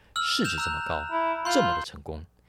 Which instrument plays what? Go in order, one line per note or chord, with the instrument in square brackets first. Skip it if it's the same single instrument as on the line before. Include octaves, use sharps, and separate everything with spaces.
[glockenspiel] E6 F6 F#7
G6 E7 F7
A#5 E6 F#6
[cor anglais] E4
[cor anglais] F4 [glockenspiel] C6 G6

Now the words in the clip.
市值这么高，这么的成功，